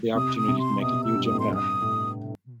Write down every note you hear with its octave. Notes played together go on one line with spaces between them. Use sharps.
C3 D#6
D#6
C3
C6
B2 D#6
E6
G2
D#6
A2
C6
G2
D#6
A2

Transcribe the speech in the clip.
the opportunity to make a huge impact. Mm-hmm.